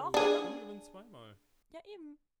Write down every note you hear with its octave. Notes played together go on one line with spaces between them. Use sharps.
D4 G#4